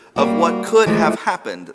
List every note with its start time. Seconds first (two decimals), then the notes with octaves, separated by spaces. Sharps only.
0.16 G3 A#3 F#4
0.86 E3 F3 G#3 A3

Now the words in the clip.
of what could have happened